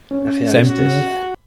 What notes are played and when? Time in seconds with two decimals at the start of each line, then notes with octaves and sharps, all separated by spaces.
0.11 C#4
0.67 F#4